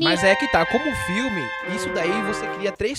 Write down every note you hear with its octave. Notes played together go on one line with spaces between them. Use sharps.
C5 G5 A#5
A5
F#3
D#3 G4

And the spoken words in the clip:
Mas é que tá, como filme, isso daí você cria três